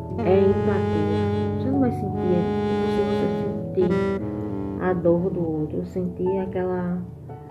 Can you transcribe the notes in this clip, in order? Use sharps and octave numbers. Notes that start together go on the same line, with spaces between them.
A#3
G#3
G#3
G#3
G3
G#2
G2
G2
G2
F3
D#3
D#3